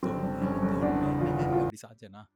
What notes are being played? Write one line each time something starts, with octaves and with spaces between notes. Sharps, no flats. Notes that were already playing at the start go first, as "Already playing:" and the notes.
G1 C4
G2
G1 C#4
G1
E2 D4
C#3
E2 F4
E2
F4